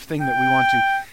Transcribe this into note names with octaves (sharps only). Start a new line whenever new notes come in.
G5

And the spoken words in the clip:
thing that we want to